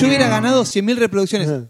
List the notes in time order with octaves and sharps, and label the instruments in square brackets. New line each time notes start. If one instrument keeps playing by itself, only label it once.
[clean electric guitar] D3
C#4
B2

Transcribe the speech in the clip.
yo hubiera ganado 100.000 reproducciones, Ajá.